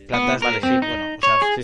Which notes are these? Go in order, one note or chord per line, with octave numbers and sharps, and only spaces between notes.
B3
A#4
C4
D#4
C#5
G#4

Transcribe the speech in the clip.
plantas vale, de, sí. bueno, o sea, Sí, sí.